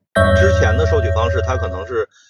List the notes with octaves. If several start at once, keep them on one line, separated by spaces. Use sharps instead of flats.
E2 G2 C#5 E5 G6 A#6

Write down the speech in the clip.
之前的收取方式，它可能是